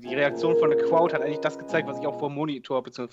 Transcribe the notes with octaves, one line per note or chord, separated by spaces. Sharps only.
F3 A3 G4 G#4
A#2 C#3 F#3 A#3
C#4 B4
A#4 B4 D#5
B2 F3 G#3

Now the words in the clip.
Die Reaktion von der Crowd hat eigentlich das gezeigt, was ich auch vom Monitor bzw.